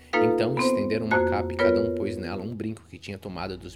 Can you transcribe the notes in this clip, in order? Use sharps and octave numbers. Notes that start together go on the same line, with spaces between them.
A#3 D#4 F4 A4 B4 F5
B3 C4 C5
F2 A#3 F#4 C5 F#6
B3 F4 A#4 B4 C#5